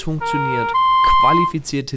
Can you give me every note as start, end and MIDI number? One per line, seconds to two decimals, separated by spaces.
0.22 0.73 70
0.75 1.47 84